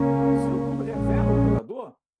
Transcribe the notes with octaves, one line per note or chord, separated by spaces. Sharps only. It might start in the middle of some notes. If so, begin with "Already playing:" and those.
Already playing: C#2 C#3 A#3 C#4
A#1 A#2 G#3 C#4